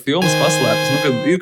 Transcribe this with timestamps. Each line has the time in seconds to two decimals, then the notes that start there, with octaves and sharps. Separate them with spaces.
0.22 D#3 C5 G#5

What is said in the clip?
filmas paslēptas. Nu, kad ir